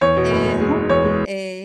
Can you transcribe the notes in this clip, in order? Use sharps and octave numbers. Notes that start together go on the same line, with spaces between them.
E2 C#5
B2
F#1
F#1
G#3
G#3
E2 C#5
G#3